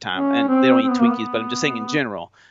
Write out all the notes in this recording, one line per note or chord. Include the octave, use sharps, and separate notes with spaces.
C#4
C4
C4
B3
A#3
B3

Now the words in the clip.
time. And they don't eat Twinkies, but I'm just saying in general.